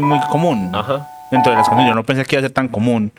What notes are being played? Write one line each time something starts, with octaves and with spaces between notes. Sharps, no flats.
B5
F#5 A5
F#5 A5
G#5 B5
G#5
F#5 A5